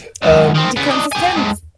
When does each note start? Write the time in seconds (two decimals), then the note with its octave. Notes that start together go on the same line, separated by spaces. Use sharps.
0.23 C#2 F#2
0.55 D#3 C4
0.76 C#3 B3
0.90 D4 D#5
1.12 G4 G#5
1.36 A2 G#3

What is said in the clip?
Ähm, die Konsistenz